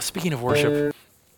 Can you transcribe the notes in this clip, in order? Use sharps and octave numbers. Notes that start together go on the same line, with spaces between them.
D3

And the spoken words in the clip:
speaking of worship,